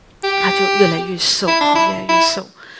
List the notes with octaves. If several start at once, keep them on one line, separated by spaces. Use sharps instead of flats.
G4
E4
D4
E4
E4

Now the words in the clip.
她就越来越瘦，好，越来越瘦。